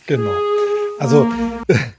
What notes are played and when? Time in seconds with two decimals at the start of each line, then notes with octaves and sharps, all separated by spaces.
0.16 G#4
1.02 A#3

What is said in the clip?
Genau. Also